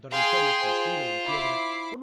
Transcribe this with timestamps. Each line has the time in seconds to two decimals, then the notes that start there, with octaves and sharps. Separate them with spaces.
0.12 G#4 F5 G5 C6
0.62 F4 C5
1.26 E4 D6 C7